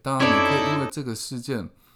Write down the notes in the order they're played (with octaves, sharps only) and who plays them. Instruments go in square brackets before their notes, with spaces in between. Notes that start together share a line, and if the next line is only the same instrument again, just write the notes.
[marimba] F#2 C4 C#4 [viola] D#4 A4 [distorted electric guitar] E4 [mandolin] C#5 D5